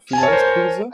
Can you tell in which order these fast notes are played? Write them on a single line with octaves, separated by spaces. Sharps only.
G#5 A5 C#5 A#4 C5